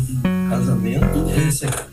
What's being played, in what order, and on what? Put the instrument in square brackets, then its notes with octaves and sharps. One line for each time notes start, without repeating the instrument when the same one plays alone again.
[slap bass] F#3
F1
C#3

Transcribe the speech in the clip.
do Casamento, esse,